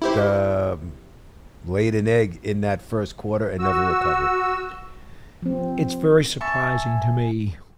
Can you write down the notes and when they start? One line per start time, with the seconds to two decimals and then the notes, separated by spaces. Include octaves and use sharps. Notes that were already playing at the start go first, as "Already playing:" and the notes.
0.02 E4 G4 C5
3.59 F#4 E6
5.42 F3 C4
6.41 E5 G#5 A5 C#6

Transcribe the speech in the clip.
um laid an egg in that first quarter and never recovered. It's very surprising to me